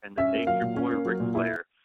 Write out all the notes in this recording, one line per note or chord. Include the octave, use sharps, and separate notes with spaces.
C#4 E5
A#3
F#3 F5
A#2
C#4
A#3
F#3
A#2
E4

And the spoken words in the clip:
and the Nature Boy Ric Flair,